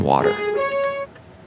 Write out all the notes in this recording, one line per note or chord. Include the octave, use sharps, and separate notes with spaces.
G#4
C#5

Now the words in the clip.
water.